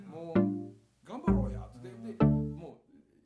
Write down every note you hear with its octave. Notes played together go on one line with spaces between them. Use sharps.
A2 G3 D4 F4
A#1 A2 G3
D2 D3 A3 D4 A4